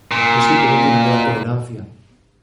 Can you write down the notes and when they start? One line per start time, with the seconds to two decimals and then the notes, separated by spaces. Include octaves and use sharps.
0.11 A#2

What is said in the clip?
no es simplemente una mera tolerancia